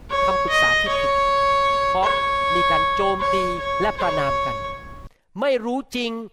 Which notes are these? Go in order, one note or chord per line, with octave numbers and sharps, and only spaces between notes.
C#5
D#5
C#5
C#5
C#5
C#5
C#5